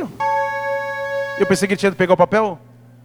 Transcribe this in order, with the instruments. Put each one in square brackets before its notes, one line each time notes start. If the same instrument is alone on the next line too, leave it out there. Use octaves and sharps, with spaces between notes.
[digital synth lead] C#5 [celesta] A5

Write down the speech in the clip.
Ó. Eu pensei que ele tinha de pegar o papel.